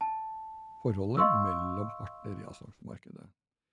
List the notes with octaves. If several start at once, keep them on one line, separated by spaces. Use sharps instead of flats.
A5
D#5 F5 C6 C#6 E6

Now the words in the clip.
forholdet mellom partner i avsaksmarkedet.